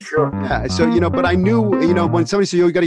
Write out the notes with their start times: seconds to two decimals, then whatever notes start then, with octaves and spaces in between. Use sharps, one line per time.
0.17 C#3
0.33 G2
0.51 A#1
0.69 F#2
0.82 A#3
0.98 F#2
1.13 C4
1.26 F2
1.43 A#2
1.72 C4
1.88 G2
2.07 A#2